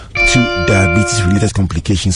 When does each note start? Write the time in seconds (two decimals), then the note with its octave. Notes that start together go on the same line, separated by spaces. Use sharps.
0.17 F4 D5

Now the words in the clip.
to diabetes related complications.